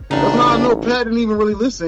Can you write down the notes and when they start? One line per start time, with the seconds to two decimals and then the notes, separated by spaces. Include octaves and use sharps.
0.11 A1 C#3 D4 D#4